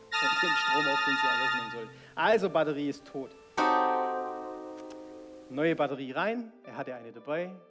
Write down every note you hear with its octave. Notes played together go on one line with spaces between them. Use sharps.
A5 D#6 F6 A6 A#6
C4 D#4 F#4 G4 A4